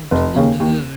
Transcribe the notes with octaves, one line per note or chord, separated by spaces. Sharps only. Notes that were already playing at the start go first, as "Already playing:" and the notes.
F1
D#2 C#3
D#2